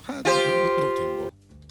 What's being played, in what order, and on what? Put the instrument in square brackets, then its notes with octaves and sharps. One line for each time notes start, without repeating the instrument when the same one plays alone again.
[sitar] F4 G4 C5